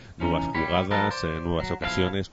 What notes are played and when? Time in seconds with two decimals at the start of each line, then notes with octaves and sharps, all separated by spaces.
0.20 E3 C#4 D#4
0.55 G3 C#5 B5
0.91 F#3 A#4 B4 D#5 F5 A5
1.10 C5 D5
1.60 F#3
1.81 B1 F3 E4 D5 F5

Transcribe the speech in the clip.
nuevas jugadas, eh, nuevas ocasiones,